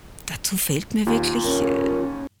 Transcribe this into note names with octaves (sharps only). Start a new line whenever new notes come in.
D#2 F4
C#4 A#4 C#5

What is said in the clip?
dazu fehlt mir wirklich äh,